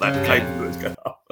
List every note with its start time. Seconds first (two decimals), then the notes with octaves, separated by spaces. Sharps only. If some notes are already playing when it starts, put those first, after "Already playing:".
0.02 C#3
0.14 G2
0.25 F2